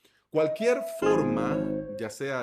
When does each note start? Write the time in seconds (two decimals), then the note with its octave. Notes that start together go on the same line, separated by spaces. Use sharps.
0.36 D#5
0.59 E5
1.02 G#1 F4 G#4 C5
1.51 C#5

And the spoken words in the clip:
Cualquier forma, ya sea